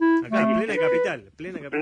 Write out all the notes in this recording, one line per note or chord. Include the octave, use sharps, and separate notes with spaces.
E4
A3
B4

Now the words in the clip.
Acá, plena capital, plena capital.